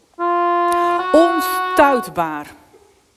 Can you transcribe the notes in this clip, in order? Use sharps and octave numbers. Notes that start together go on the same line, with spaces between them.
F4
F#4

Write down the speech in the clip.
Onstuitbaar.